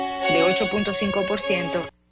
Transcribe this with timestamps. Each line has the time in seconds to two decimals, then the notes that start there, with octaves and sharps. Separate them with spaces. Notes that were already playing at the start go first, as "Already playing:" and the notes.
Already playing: C#4 F#4
0.22 C#5 F#5
0.63 C#5
1.40 C#4 G#4 C#5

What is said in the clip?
de 8.5%